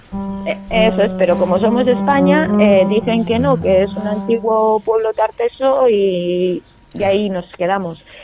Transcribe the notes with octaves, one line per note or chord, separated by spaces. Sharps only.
G3
F#3
G3
G#3
G3
F#3
G#3
G3
F3
E3
G3
G3